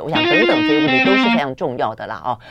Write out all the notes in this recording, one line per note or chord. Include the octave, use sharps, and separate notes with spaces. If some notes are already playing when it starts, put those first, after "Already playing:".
D#4
F4
D#4
F4
D#4
C4
C4
A#3